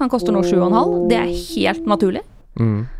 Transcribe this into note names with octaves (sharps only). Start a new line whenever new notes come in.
F3
E4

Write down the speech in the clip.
Han koster nå 7,5. Det er helt naturlig. Mm.